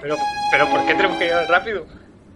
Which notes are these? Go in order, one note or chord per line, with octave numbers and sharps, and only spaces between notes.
G#5
C#4 E4 G#4
G5